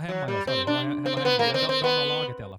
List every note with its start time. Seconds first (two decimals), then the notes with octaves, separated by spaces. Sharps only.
0.09 F#3
0.28 G3
0.47 C4
0.67 D4
1.06 C4
1.17 C4
1.25 B3
1.39 A#3
1.54 C4
1.69 C4
1.84 B3